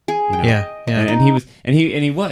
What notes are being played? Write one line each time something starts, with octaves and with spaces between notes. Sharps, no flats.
G#4
G5
D#5
D#5
D#4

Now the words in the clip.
you know." Yeah, yeah. And, and he was, and he, and he was.